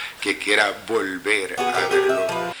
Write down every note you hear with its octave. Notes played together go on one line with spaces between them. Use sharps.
B3 F#4 G#4
G4 A#4
D4 G4 G#4
E5
F3 B4